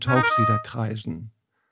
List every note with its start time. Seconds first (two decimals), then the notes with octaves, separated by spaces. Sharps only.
0.08 C#4
0.16 D#4
0.23 A#4
0.30 D#5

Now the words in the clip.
Tauchsieder kreisen.